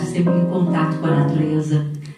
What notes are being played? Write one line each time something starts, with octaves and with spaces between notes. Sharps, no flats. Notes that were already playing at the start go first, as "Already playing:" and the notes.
Already playing: E2 B2 F#3
D#3 G3 C4 D#4 C5
D#3 G3 C4 D#4
G2 E3 G#3 C#4 F4 B4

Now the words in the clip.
sempre em contato com a natureza,